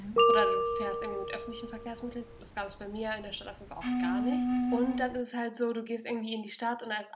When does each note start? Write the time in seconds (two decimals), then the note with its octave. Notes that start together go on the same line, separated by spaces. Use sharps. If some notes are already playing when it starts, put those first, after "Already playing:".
0.16 A#4 D6 F7
3.83 B3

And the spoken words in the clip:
Oder du fährst irgendwie mit öffentlichen Verkehrsmitteln. Das gab es bei mir in der Stadt auf jeden Fall auch gar nicht. Und dann ist es halt so, du gehst irgendwie in die Stadt und da ist